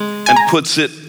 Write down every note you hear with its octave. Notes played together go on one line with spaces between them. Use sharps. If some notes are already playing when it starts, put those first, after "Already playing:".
Already playing: G#3
G#5
A#5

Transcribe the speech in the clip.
and puts it